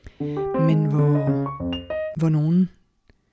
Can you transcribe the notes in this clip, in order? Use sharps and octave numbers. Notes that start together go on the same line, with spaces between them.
D3
G4
C4
G#3
D3
D#5
C#3
C#6
F2
F7
D#5